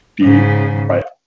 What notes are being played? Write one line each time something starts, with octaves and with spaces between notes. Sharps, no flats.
G#2 C#3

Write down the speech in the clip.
die bei